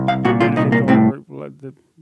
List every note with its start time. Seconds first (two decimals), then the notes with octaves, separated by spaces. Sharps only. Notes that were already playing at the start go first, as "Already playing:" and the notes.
Already playing: C2
0.08 F5
0.25 A#2 F#4
0.40 F4
0.56 C2 D#4
0.72 A#3
0.88 A2 C4